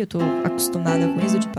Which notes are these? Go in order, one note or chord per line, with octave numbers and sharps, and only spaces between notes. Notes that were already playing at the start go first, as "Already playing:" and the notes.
A#3 C4 F4 E5 G#5
E2 C#4 F#4 B4 G5 A5
G#3 A3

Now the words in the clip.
Eu tô acostumada com isso, do tipo,